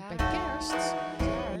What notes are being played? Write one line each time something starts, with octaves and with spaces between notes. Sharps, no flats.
A3 C#4 D#4 F#4 A4
E3 G#3 D#4 F#4
C3 E3 G#3 C#4 E4